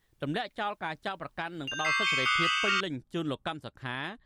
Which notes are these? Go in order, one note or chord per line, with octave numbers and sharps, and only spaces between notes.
G6 F7
C#6 D6 E6 G6 B6 C7
C#7 D#7 G7
D6 D#6 F#6 C#7 F7 G7
D#6 F#6 B6 C7 E7 F#7
D6 F6 G6 A#6 F7